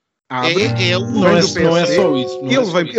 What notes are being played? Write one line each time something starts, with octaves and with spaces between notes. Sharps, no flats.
G2 A#2
F3
F#4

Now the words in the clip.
Abre, é, é o não, é, não é só isso. ele, é só vem, isso.